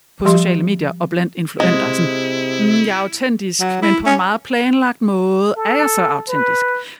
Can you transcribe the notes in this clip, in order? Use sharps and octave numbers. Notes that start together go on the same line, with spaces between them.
F3 G3 G4 C6
C3 G#3 E4
F#3
E4
C#4
A4
B4